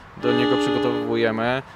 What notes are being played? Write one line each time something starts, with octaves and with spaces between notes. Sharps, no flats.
D4 G#4